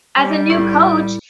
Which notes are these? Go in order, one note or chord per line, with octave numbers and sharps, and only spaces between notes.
G3
A2 E4